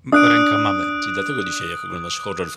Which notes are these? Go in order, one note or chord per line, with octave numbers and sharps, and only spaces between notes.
D4 D#6 F#6 D7